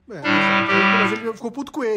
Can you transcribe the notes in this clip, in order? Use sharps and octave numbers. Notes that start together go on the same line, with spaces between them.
A2 G3 D4
A2 G3 G4